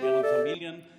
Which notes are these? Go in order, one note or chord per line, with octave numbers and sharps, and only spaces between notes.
G4 E5
A4 D5